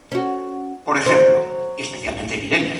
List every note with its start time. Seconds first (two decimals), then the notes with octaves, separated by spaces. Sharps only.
0.12 C#4 F#4
1.06 F#3 C5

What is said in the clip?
Por ejemplo, especialmente epidemias,